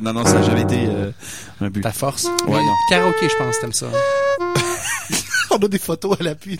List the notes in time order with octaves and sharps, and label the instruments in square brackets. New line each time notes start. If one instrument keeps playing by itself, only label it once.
[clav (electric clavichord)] G2 D#3 F#3
[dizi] F4
A#5
A4
C#5
F4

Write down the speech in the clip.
Non, non, ça a jamais été un but. Ta force. Ouais, non. Karaoké, je pense, t'aimes ça. Hein? on a des photos à l'appui.